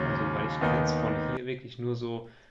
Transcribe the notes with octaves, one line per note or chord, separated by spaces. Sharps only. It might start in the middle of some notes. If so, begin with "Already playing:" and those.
Already playing: D#2 C#3 F#3 C#4
D#2 D#3 B3 D#4